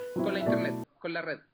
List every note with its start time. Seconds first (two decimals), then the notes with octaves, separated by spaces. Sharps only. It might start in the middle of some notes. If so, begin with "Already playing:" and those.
Already playing: B4
0.16 F#3 C4 E4
0.41 E5
0.46 B2 A3 E4 D5